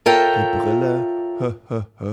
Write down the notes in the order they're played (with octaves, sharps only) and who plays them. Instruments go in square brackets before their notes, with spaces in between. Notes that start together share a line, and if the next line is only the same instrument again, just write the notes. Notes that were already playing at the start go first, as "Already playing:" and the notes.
[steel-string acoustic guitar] F4 A4 A#4 C#5 E5 G5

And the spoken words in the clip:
die Brille